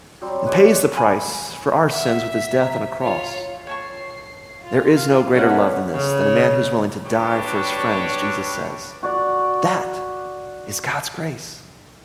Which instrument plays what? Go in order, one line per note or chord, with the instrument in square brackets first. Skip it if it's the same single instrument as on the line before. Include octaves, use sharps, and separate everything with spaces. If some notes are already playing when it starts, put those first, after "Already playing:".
[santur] F#3 G3 C4
G#3 B4 C#5 D5
G#5 C#6
[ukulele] F5 G#5 B5
[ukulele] G4 A#4 F#5 [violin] E5 B6
[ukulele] F5 A#5
[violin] F4 C#5
[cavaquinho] C#5 A5 C#6 [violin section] C7
[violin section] F4
[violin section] F4 [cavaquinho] F5
[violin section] A3 B3 E4 [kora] C#4 [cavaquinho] D#4 B4 F#5
[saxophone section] C#3
[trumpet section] G3 D4 F#4 G4 B4 C#5
[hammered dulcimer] F#4 D5